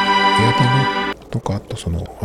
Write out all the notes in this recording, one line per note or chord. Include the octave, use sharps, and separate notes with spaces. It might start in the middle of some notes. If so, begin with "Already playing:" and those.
Already playing: G3 B3 D4 G5 B5
G3 B3 D4 G5 B5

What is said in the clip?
AirTag とかあとその